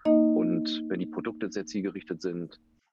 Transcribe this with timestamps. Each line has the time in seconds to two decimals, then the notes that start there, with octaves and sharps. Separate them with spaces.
0.05 A#3 D#4 D#5